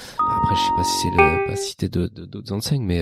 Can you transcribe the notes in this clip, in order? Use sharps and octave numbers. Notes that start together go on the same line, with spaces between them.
F#1 A#5 D#6
G4 C#7 D#7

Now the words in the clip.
bah, après je sais pas si c'est le pas citer de- de- d'autres enseignes mais